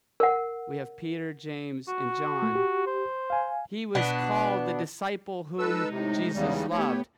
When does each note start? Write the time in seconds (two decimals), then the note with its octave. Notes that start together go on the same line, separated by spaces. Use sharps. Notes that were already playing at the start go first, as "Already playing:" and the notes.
0.20 A#4 F#5
1.88 F#4
2.42 A3
2.55 G4
2.87 C5
3.30 F5 G#5
3.95 B2 B3 D4
5.59 G#3 D#4 A4 B4 E6
5.91 A2 C3
6.34 E2 C#3 G3
6.72 A3 B3 G4 C#5